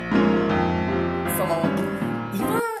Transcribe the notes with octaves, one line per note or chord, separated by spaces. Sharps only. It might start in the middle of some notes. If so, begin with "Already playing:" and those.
Already playing: A#1
G#2 F3 A#3 C#4
F2
C3 F3
G#1
G2 G3 C#4
A#2
F3 C4 D#4 G4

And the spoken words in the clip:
その、今